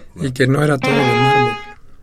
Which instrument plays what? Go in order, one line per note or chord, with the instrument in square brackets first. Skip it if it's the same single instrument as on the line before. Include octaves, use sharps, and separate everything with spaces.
[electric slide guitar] C4
A#3
G#4